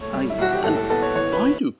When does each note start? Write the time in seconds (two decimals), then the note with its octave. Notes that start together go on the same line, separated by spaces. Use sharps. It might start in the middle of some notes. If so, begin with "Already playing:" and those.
Already playing: A3 C#5
0.13 G3
0.30 E4
0.38 B1 F#4
0.52 G4
0.64 A2 A4
0.77 A4
0.90 B3 A4
1.02 C#5
1.15 E3 C#5
1.32 B4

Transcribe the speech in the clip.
ice, and why do